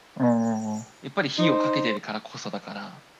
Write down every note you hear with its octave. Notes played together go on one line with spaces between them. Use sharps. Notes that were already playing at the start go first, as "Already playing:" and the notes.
D#4 C5